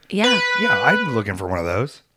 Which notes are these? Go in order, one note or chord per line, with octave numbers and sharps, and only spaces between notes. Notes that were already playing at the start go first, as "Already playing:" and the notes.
B4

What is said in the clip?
yeah, Yeah, I'm looking for one of those.